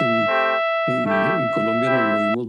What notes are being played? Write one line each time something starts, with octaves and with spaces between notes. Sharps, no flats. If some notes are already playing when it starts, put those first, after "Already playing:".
Already playing: E5
A3 C4 G4
A3 E4 G4 E5
C4 E4 G4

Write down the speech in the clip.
en, en, Colombia nos movimos